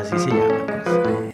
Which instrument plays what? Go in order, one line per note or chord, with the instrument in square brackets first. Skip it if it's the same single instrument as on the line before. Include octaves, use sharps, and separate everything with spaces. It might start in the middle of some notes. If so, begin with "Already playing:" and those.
Already playing: [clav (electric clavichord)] G#3
F3
[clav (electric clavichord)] A2 [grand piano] A4
[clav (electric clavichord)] C#4
G#3
[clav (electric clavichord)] F3 [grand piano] B4
[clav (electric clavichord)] A2